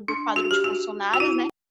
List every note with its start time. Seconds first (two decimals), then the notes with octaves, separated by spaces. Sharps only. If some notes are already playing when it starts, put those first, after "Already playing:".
0.08 D4
0.36 F#4
0.51 G4
0.64 F#4
1.14 F#4
1.20 E4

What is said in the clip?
do quadro de funcionários, né?